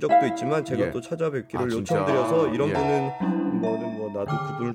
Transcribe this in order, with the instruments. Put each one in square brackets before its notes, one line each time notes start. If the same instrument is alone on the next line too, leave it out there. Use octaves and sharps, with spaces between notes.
[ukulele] E4 E5 F5
[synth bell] F5
D#4 E4 C#5 E5 G#5 B5
B4 E5 F#5 A5 A#5
F#3 G3 C#4 D4 E4
E5 A#5
D3 D#3 G5 D6 F6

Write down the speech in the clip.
적도 있지만 제가 예. 또 찾아뵙기를 아? 요청드려서 이런 예. 분은 뭐는 뭐 나도 그분을